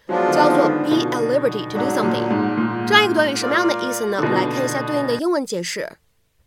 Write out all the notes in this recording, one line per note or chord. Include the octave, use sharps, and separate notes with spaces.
F3 F#3 G#3 B3 D4 F4
D3
D#3
D3
B2
G#2 D3 F#3 D4 F#4
A#2
G#2
A#2
A#3 F4 A#4 D5
D3
B2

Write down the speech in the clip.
叫做 be at liberty to do something。这样一个短语什么样的意思呢？我们来看一下对应的英文解释。